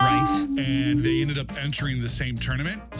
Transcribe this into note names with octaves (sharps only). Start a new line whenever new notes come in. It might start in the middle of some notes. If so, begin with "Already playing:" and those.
Already playing: G4
D4
D#4
D4
C#4
C#4
D4
E4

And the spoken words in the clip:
Right? And they ended up entering the same tournament.